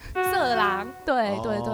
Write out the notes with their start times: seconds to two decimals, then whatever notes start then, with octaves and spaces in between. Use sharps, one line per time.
0.16 F#4
0.54 F#4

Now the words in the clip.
色狼？对对对。